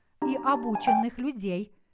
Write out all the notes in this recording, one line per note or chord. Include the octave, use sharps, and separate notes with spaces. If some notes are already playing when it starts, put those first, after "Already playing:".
D4 G4 A#5
A5
G#5
G5